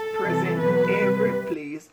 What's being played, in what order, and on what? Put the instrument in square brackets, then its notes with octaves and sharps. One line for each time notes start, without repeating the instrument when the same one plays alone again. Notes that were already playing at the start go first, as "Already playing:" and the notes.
Already playing: [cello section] A4
C3 E3 G3
B2 F#3 B4
C3 G3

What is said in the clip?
present every place